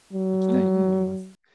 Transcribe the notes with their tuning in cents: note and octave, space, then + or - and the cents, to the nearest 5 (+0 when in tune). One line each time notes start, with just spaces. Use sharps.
F#3 +30